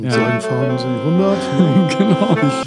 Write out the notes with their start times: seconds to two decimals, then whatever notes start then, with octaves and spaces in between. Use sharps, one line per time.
0.13 A3
0.27 F#3
0.42 A3
0.61 C#4
0.70 D#3 C4
1.12 F#2
1.56 E3
1.99 A2
2.36 A3
2.41 F#3 C4